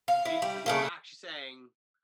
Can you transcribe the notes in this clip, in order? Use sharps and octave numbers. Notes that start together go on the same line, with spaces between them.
F5
E4
G3
C#3 A3 A#3